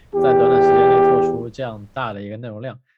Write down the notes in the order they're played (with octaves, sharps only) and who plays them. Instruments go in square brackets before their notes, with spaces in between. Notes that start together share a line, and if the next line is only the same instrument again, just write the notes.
[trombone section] E2 G4